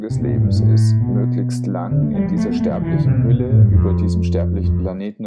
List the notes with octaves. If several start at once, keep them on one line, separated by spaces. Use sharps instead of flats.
C3
B2
A2
G2
A2
B2
D3
A3
G3
F3
A3
B3
A3
F3
E3
D3
C3
B2
C3
B2
A2
G2
F2
F2